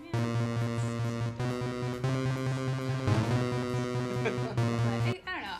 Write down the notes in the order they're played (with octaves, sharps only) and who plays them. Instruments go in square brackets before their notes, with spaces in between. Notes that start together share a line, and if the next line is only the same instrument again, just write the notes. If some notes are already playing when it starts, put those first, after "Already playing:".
[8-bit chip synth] A#2
B2
C3
G#2
A2
A#2
B2
A#2